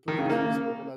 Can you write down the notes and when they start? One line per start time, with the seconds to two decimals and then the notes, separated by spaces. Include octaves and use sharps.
0.08 D#3
0.19 C#3
0.30 A#3